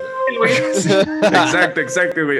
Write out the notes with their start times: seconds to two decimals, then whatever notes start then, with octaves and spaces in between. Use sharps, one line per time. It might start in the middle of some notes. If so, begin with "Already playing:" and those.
Already playing: C5
0.10 C6
0.33 C5
0.57 D#4
0.81 D#4
1.04 D#4
1.28 D#4
1.52 C5
1.75 C5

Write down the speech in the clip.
¿no? el güey- Sí. Exacto, exacto, güey.